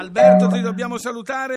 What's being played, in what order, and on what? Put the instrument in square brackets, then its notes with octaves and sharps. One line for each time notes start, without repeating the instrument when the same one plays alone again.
[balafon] F#3 B3 D#5 F#5